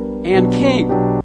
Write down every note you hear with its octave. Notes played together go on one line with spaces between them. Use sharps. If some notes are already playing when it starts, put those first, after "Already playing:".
Already playing: G3 B3 D4 A#4
B2 F#3 B3 D4 G4
B2 F#3 B3 D4 G4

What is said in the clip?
and king.